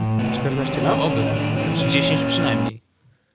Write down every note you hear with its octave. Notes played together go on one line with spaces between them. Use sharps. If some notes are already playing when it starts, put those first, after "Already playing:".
Already playing: A2
C3 B3
C4
D#3
D4
C#4
D4
A2 C#4
E4
D#4
D4
E3 C4
C#4
A#2
A#2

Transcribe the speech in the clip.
14 lat? No oby. Znaczy 10 przynajmniej.